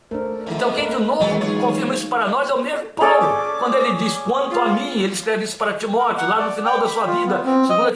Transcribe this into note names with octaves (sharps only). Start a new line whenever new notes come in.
A3 D4 A#4 C5
G#2 F3 E5
A#4 B4 D#5
D#3 E3 F#3 G#3 B3 C4
D#4 F4 G#4 C#5
C#4 G#4 A4 D5
D6
F4
A#4
F#5
D5
G5
B5
F4
B3
C4
D#5